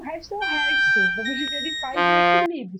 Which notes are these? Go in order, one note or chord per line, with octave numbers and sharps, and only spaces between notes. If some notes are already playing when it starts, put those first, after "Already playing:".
G5
A#6
F3